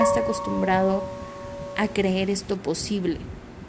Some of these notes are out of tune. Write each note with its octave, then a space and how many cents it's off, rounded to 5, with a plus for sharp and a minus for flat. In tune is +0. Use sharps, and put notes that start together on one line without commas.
C#5 +40 A#5 +0 C#6 -10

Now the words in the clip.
está acostumbrado a creer esto posible.